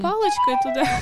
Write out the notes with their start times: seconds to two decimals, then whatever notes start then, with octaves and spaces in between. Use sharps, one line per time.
0.23 G#5
0.37 B5
0.51 G5
0.67 E5
0.79 F#5